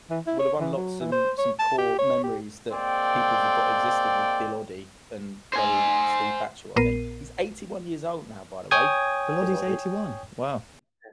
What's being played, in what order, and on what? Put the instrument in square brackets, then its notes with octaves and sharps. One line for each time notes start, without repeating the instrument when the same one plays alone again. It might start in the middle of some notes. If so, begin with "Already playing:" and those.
[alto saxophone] E3
E4
C#5
E3
F#3
E3
C5
C#5
A5
G4
C#5
G4
[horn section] G#3 A#3 C4 D5 G5
[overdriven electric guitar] C5 G#5
[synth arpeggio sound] A#1 A#2 B3 A#4 C7 D#7
[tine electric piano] C#5 G5 G#5 D#6 G#6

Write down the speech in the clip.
We'll have unlocked some some core memories that people forgot existed with Bill Oddie and bloody Steve Backshall. I think he's 81 years old now. By the way, Bill Oddie. 81. Wow.